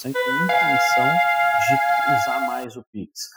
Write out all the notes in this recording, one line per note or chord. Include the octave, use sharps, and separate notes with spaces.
B4
F5 G#5